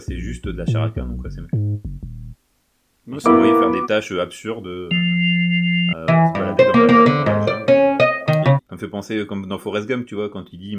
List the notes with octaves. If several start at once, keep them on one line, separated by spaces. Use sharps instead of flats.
A#1
A1
A2
B1
F#1
G#2
F#1
D#1
A#3 B3 E4 D6
F3
E3
G2
C5
A#3
A#3
D3
G#2
D5
C#4
D#5
D#3
C#3